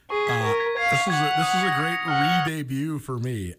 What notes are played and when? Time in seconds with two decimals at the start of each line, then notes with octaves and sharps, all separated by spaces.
0.10 G#4 C#6
0.27 G#6 B6
0.43 A#4 C#6
0.60 G#6 B6
0.77 F5 G#6
0.93 B6 F7
1.10 F#5 G#6
1.26 B6 F7
1.42 D#6
1.59 A#6 C#7
1.75 D#6
1.92 A#6 C#7
2.08 F#5 F6
2.24 A#6 C#7 F7